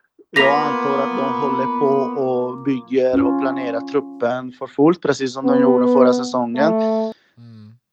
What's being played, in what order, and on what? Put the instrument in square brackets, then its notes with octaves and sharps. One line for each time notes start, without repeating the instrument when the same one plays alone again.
[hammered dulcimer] A#3 F4 A5 [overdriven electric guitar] B3 [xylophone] A#6 B6 F7
[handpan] C#4 F4
[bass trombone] B3
A3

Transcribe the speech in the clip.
jag antar att de håller på och bygger och planerar truppen för fullt, precis som de gjorde förra säsongen. Mm.